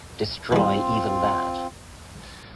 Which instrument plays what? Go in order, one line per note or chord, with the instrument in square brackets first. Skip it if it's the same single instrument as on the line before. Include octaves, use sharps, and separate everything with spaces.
[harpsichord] E3 G3 [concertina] C4 F4